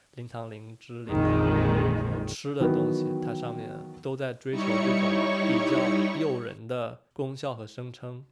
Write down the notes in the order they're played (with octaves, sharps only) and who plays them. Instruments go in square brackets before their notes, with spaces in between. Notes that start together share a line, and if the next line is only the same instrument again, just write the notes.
[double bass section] A#1 F2 D3 [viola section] D#3 G#3
[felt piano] D#3 E3 F#3 B3
[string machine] G3 D#4 E4 C#5 C#6 C#7